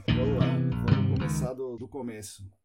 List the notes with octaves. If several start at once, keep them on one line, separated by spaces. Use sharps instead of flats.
A#1 D#2 A#2 D#3
C3 E3 G3 B3
A#1
G2 C3 D#3 G3
C#2 D#3